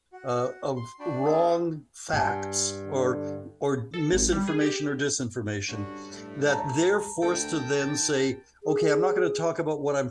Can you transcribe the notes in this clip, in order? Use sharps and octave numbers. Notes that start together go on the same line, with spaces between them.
F#4
C6
D4 F#4 G5 B5
A#3 C4 G#4
G2 F#5 G#5 A5
D3
A4
G#1
G3
G#4
G4
G2 D3 C#4 F#4
A2 A3
A5 A#5
D2 A4 A#4 G5 A5
D#3 A6
G#4